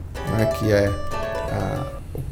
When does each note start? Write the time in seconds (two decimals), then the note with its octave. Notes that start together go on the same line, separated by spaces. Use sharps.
0.15 E2 C#3 G3 C#4 E4 B4
0.27 D5
0.39 E5
0.51 D5
0.63 C#5
0.87 D5
1.11 C#3 F#3 A3 D4 D5
1.23 C#5
1.35 B4
1.48 C#5
1.60 C#5
1.76 D5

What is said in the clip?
né, que é a